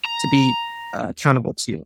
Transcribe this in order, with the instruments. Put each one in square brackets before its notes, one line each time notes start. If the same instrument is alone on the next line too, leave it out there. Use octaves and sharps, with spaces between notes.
[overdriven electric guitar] A#5